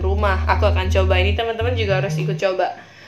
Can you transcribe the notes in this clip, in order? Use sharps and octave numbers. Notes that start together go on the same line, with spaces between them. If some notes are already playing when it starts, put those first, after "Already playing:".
D#2
E2
E2
F#2
C#3
D#3